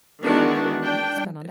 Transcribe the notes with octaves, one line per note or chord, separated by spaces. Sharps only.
D#3 E3 G#3 B3 D4 F#4
D4 G5